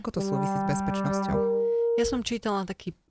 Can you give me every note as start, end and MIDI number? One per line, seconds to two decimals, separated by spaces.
0.17 1.72 55
1.34 2.14 70